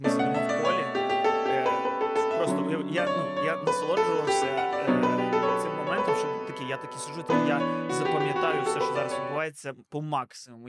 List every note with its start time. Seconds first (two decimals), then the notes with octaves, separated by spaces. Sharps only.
0.04 B2 A3 C#4 D5
0.19 F#5
0.34 E5
0.49 D5
0.65 C#5
0.95 G4
1.09 G4
1.24 A4
1.45 G4
1.66 B4
1.85 B4
2.01 A4
2.15 A4
2.31 E5
2.46 D3 F#3 C#4
2.97 D5
3.07 C#5
3.37 C#5
3.67 B4
3.97 A4
4.27 G4
4.42 G4
4.57 F#5
4.72 D5
4.87 B2 F#3 B3 D4 C#5
5.03 B4
5.18 G4
5.33 A4
5.43 C#5
5.48 B4
5.87 C#5
5.98 B4
6.08 A4
7.29 E3 B3 D4 B4
7.60 C#5
7.89 F#4
8.05 G4
8.20 G4
8.36 F#4
8.50 G4
8.66 A4
8.81 B4
8.95 D5
9.11 C#5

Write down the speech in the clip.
Ми сидимо в колі. Е, просто уяв... я, ну, я насолоджувався е, цим моментом, щоб такий, я такий сижу, такий, я запам'ятаю все, що зараз відбувається, по максимуму.